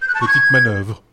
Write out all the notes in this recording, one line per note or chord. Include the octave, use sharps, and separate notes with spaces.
G6
F#6
A5
C#6
G#6